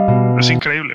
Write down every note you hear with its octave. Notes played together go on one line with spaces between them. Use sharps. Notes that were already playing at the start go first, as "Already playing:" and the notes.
Already playing: G3 D#5 F5
B2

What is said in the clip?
no es increíble,